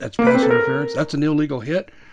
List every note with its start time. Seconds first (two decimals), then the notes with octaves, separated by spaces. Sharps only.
0.19 A#3
0.27 B4
0.35 C4
0.43 A4
0.51 A#4